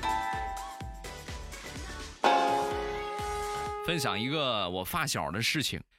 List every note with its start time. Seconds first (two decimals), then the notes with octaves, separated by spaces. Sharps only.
0.03 E4 G5 A5
2.24 F3 C#4 G#4